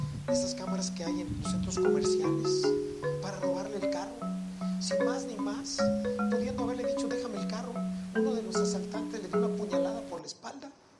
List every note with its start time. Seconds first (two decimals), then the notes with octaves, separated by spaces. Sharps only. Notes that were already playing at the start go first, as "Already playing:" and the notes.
Already playing: D3
0.28 B3 C#5
0.67 F#3
1.07 D4
1.46 F#3
1.77 F#4
1.85 G#3 G#4
2.05 F#4
2.24 D3 E4
2.45 F#4
2.63 D4 G#4
3.03 D3 B4
3.42 C#4 C#5
3.82 C#4 D5
4.22 F#3
4.61 F#3
4.91 C#5
5.00 C#4 B4
5.39 C#4
5.78 G#3 C#5
6.05 B4
6.19 G#3
6.32 B4
6.58 C#4
6.84 C#5
6.97 C#4
7.11 B4
7.37 F#3
7.76 F#3
8.15 A3 A4
8.55 F#3 G#4
8.94 D4
9.33 F#3 G#4
9.72 C#4 C#5